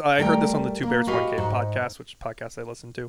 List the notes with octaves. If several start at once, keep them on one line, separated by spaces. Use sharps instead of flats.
G3 A3 A#4 F#5 G5
A#3
F#4 G4 B4 D#5 F5
G#2